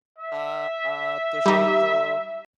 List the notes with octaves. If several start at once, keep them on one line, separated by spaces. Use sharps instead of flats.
E5
G3 D#4